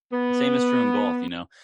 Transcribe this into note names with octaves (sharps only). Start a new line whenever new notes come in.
B3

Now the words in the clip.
Same is true in golf. You know,